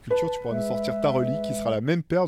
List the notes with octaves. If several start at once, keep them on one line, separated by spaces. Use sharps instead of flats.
B4 A5
G#3 E5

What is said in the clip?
Culture, tu pourras nous sortir ta relique qui sera la même paire.